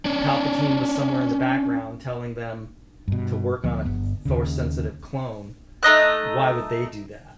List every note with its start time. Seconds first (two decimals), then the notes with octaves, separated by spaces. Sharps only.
0.05 C#4 D4
3.08 G2 B2
3.64 D2 F3 B3
3.85 G1 G2 B3
4.25 D#2 C#3
5.83 A3 D#4 D#5 F#6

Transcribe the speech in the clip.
Palpatine was somewhere in the background telling them to work on a Force-sensitive clone. Why would they do that?